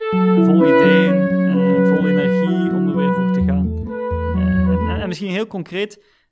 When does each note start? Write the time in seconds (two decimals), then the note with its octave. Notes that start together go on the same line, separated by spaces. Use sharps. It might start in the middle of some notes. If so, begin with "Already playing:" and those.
Already playing: A4
0.13 F#3
0.37 E4
0.59 C#4 B4
0.83 F#3
1.06 C#4 C#5
1.30 F#3
1.53 C#4 B4
1.77 F#3
2.00 F#3 B4
2.23 F#3
2.46 E4 F#4
2.71 F#3
2.94 F#3 B4
3.17 F#3
3.40 E2
3.64 A3
3.87 A3 B4
4.11 E2
4.34 F#3 C#5
4.57 E2
4.66 B4
4.81 A3